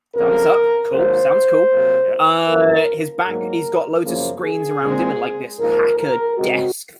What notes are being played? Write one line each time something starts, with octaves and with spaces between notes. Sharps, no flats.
F2 C#3 F3 A#4
G#2 D#3 F#3 A#3 C5
C3 F#3 A#3
F#2 F3 A#3 A#4
G#2 F#3 A#3 A#4
F#2 C#3 F3 A#3
G#4
A#2 G#3 C4
G#2 F3 A#3 A#4
A#4
C#3 G#3 C4 F#4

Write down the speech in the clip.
thumbs up. Cool, sounds cool. Yeah. Uh, his back, he's got loads of screens around him and like this hacker desk